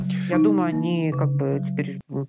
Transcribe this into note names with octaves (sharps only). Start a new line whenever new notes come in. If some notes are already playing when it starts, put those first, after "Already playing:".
Already playing: C#3 F#3
D#4
A#3
C#3
F#3